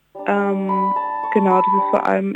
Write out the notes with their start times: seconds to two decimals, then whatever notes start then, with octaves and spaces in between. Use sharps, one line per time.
0.15 G3 D4
0.69 B5
0.96 A5
1.23 C#6
1.50 B5
1.77 G3 D4